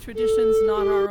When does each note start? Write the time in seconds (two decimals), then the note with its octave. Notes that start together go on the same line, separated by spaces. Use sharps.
0.15 A4
0.73 A4
0.77 G4